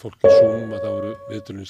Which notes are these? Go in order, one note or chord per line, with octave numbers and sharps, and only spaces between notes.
C#5